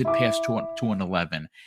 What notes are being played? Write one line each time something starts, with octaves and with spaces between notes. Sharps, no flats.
E4 D6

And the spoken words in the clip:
it past to, an, to an 11